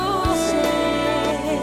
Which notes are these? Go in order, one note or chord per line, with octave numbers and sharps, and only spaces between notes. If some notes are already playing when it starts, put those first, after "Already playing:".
A#2 A3 C4 E4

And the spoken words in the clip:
você.